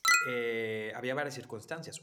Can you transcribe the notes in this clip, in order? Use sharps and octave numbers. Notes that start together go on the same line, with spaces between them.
E6 F6 B6 D#7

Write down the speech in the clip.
había varias circunstancias.